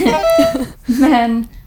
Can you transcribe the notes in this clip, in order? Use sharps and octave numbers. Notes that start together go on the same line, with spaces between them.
A#4
D#4
G4
E5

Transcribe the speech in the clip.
Men,